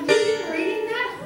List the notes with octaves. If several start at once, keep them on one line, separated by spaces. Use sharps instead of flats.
D4 A#4 D5